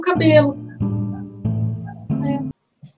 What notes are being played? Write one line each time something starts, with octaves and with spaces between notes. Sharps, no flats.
A#2 F3 A3 D4
A2 G3 D4
A2 E3 A3
D3 A3 C4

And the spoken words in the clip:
cabelo.